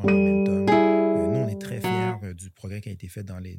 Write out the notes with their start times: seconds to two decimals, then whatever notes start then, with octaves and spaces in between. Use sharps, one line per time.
0.04 G3 A4 D#7
0.67 E4 G#4
1.84 F#3